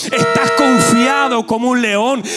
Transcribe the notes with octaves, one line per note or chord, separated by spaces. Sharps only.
A#4 E5 E6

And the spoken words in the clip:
Estás confiado como un león.